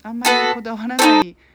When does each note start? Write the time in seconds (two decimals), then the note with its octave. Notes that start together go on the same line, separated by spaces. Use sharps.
0.25 B3 F#4 A4
0.99 D#4 F#4 A4 C5